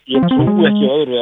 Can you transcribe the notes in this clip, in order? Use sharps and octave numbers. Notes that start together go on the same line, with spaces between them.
C4
F3
C4
C3
G#3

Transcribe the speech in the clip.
ég trú ekki öðru